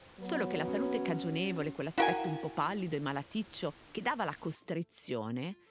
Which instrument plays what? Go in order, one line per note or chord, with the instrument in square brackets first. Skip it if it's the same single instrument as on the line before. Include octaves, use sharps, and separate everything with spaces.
[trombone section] F#3 B3
[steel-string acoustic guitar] C#4 F#4
[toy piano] E4 F5 G5 [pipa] F#4 A#4 G#5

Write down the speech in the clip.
Solo che la salute cagionevole, quell'aspetto un po' pallido e malaticcio che dava la costrizione,